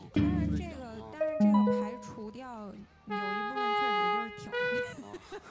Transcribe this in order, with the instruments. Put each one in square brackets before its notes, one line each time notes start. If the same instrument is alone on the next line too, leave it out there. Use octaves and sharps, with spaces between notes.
[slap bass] D#2 G#2 F3 D4
[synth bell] D#5
G#3
B5
B4
[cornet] G#4
G#4
B4